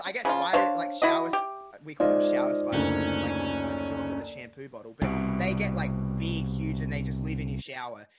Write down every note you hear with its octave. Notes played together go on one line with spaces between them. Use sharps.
C#3 F3 F4
D4 C5 C#5 F5
E4 F#4 D#5
G4
G#3 D#4 F4 C5 D5 D#5 F5
F#1 D2 C#4
C2 B2